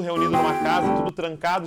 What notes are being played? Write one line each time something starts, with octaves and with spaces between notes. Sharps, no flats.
E2 D6
C4 F#4 G#4 G5
D#2
F1 D3 G3 A3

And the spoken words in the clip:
reunido numa casa, tudo trancado.